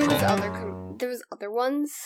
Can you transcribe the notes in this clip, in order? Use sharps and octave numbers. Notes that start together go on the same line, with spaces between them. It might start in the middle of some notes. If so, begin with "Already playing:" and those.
E2
D3
G2
G3
F#2